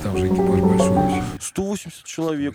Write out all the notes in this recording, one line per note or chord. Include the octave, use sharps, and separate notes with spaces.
F#2 F#4
F#3
G4
F#2
F#3 A4
F#2 C#5
D3 G5
F#5